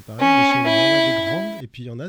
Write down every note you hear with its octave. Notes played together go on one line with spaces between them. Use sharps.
C#4
E4